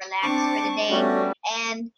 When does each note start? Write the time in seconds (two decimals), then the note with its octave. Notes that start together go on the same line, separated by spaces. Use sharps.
0.22 C4 D4 A5 C#6 D6
0.90 G3 A3 B3 C#4 F#4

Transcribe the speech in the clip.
relax for the day. And